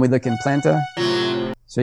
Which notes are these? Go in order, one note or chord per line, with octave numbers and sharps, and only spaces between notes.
F#5
A2 C3 F#3 F4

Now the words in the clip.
we look in planta, so